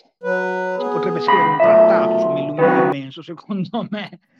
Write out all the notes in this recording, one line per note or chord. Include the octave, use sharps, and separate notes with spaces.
F#3 B4
B3 G#4
C#2 B5
B1 A3 F4 E5
D#3 E3 F#3 C4 F#4 B4